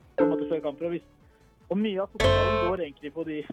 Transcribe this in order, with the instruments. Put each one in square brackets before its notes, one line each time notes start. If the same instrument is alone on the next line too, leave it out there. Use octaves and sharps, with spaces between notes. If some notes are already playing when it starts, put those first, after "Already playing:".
[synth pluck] D4 A4 C5
[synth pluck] G1 F#2 [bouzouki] A3 C5